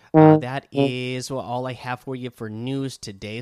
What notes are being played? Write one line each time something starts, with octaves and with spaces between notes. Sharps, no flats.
D#3
C#3